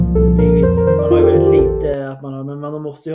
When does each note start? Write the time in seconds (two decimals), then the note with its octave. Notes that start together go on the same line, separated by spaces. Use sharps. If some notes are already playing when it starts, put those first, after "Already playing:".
Already playing: C2 A#2 F3
0.15 C2 A4
0.39 A#2 F3 A#4
0.63 F2 C5
0.77 A#4
0.87 D#3 C5
0.99 D5
1.10 F2 F4
1.19 A4
1.23 G4
1.34 D#3 F4
1.47 G4
1.58 A#1 A4